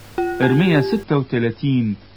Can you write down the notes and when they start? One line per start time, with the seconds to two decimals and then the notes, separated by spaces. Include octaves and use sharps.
0.18 F4
0.43 G4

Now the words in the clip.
ارميا 36